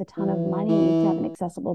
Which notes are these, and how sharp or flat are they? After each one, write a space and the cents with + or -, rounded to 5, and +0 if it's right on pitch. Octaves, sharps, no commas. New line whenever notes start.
E3 +25
E3 -15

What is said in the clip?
a ton of money to have an accessible